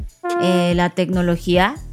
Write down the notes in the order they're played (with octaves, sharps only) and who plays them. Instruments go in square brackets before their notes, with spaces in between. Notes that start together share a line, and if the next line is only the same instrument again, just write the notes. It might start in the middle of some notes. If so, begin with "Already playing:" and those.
[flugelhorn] F4